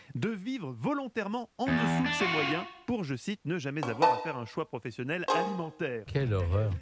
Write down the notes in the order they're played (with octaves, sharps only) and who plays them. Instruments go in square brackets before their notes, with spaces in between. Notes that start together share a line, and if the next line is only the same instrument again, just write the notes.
[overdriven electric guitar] E2
D4
F4 F#4
[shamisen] C#4
B4 D#5 A5
D#3 G#4 C5